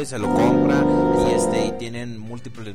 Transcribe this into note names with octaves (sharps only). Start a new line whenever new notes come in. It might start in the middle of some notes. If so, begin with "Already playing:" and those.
D2 G2 F3 B3 A#4